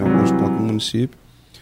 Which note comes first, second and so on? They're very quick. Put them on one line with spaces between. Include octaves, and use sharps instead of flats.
C3 F#3 G3 E3